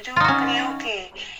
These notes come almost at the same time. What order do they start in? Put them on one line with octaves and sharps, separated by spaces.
F4 D#4 F#4 C#4